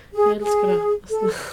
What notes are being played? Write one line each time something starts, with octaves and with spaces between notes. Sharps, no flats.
G#4
G#4
A4